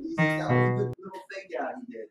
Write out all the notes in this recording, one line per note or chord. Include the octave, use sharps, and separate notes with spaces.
D#3
B2